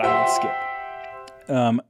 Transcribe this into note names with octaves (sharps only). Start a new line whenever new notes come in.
G4 C5 E5 F#5 G5 C6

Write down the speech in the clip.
I would skip um,